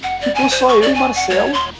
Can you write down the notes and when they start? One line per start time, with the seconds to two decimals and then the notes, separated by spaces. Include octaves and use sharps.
0.03 F#5
0.21 D5
0.35 G#5
0.51 C5
0.69 C#6
0.82 D5
0.95 G#5
1.15 F#5
1.30 C#5
1.54 C6